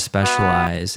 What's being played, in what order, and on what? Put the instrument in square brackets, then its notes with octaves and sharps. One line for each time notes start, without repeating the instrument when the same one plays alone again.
[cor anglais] B3 [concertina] F#4 B4 E5